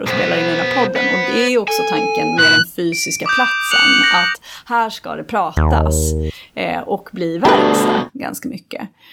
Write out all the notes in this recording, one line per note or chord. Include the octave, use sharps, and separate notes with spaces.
B1 B3 C5
B3
A4 G#5
A#2 E4 F#6
D7
D6 D#6 G6
F#6 C#7 F7
A#6
D#2
D2 G2 B2 A3 D4 G4 B4